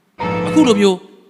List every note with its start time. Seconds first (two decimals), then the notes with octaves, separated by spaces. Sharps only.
0.20 A#1 G#2 A#3 A4 B4 A#5